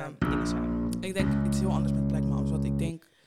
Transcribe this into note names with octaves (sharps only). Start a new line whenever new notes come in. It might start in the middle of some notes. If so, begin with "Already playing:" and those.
A#1
C#2